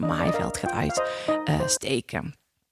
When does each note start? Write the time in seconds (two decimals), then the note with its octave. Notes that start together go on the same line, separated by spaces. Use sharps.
0.03 D4 D#5
0.20 D5
0.27 D#5
0.34 A#4 F5
0.66 F4 G5
0.89 F5
0.97 C5 D#5
1.28 D#4 D#5
1.60 C5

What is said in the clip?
maaiveld gaat uitsteken.